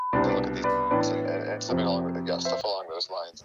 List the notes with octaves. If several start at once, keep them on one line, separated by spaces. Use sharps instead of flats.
C2 B2 G3 B3 D4 D5
C5
B4 D5
B4 D5
A2 E3 B3 D4 B4 D5
F2 C3 F3
C5 E5